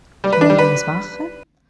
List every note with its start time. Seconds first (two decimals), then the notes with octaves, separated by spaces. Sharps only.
0.24 G3
0.32 B4
0.41 D4
0.50 G3
0.58 B4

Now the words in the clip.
die man muss machen muss,